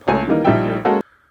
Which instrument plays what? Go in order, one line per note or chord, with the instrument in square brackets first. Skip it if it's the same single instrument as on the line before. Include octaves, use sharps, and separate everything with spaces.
[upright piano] C#2 A3 C#5 G#5
D#3 E3 G3 A#3 D#4
A#1 F3 G3 D#4 E5 G5
G#3 A#3 C#4 F#4 A4